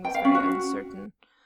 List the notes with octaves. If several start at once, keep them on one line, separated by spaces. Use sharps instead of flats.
G5
F5
C#4
F#4